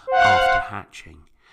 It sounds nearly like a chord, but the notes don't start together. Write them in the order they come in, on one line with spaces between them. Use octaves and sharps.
C5 F#5 F5